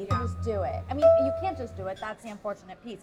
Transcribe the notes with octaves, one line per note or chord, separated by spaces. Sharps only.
F2 D#6
E5